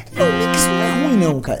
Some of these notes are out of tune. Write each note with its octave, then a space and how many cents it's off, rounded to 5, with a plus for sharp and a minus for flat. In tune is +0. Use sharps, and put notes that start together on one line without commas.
F3 +0 C4 +0